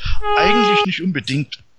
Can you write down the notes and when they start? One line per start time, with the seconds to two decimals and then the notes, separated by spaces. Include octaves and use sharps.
0.23 G#4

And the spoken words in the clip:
Eigentlich nicht unbedingt.